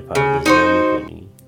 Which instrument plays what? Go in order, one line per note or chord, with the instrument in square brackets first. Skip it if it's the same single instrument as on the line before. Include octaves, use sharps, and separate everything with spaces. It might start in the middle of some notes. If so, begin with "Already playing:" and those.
[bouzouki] C#3
D#4 F#4 C5